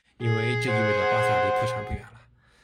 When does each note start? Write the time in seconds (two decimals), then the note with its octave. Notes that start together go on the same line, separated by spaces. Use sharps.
0.23 G#4
0.68 C5 F#5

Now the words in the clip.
因为这意味着巴萨离破产不远了。